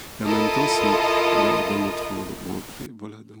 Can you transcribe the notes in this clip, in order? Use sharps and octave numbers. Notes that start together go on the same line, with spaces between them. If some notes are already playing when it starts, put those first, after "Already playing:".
E4 F4 A4 A#4 D#5 D#6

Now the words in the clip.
Et en même temps, c'est là, dans notre bon après voilà.